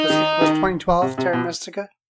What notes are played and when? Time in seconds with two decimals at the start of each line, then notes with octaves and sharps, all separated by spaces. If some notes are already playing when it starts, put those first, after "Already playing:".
Already playing: D#4
0.10 D#3
0.41 D#3
1.02 C3
1.18 C3
1.33 B2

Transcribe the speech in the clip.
Was it, was 2012 Terra Mystica?